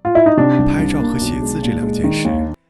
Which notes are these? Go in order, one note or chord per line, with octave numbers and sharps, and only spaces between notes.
F4
E4
D#4
C3 D4
C2
C2
A#3
B1
G#3
A#2
G#3
D#3
D#2